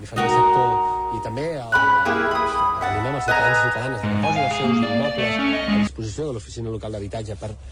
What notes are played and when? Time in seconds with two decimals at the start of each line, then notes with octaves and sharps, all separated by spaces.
0.16 D#4 F#4 A#4
1.72 C#4 G4 B5 F#6
2.05 A#3 E4 G4 G#4
2.31 B5 D#6
2.81 E5 F#5 A5
3.28 B4 D#5 G#5 A#5
4.03 G#2
4.23 G#5
4.36 F5
4.51 G#4
4.64 A#3
4.83 D5
5.05 D5
5.18 A3
5.39 C#4
5.53 D#5
5.68 G#3